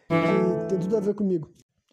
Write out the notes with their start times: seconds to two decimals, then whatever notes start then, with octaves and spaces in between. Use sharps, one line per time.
0.11 D2 E3
0.28 A3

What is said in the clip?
Que tem tudo a ver comigo.